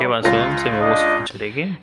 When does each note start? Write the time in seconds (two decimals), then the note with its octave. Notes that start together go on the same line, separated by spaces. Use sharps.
0.25 C#2 F4 A#6
0.79 D4 D#5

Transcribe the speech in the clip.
¿Qué po. pasó? ¿Se me puso fachoreque?